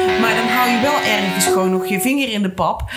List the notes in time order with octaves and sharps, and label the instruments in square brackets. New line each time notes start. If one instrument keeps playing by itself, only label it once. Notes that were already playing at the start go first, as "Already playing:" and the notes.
Already playing: [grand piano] F#4
[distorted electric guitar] F#2
E2
F#2
[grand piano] F#4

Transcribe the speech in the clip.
Maar dan hou je wel ergens gewoon nog je vinger in de pap.